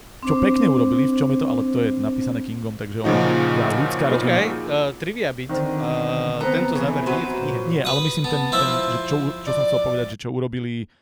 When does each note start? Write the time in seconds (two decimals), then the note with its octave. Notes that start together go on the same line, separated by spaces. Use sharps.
0.23 C4 D4 C5
3.04 A#2 C#3 F3 D#4 F#4
5.49 D3 D#3 C4
6.40 B3 C4 A4 A#5
6.75 C#3 E3
7.06 F#3 B4 C5
7.37 A#2
7.85 B4 D#6
8.24 B3 A5
8.52 F3 E4 C5 E5
9.47 D5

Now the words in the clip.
Čo pekne urobili, v čom je to, ale to je napísané Kingom, takže ono, tá ľudská rovina... Počkaj, uh, trivia bit, uh, tento záver nie je v knihe. Nie, ale myslím, ten, ten, že čo, čo som chcel povedať, že čo urobili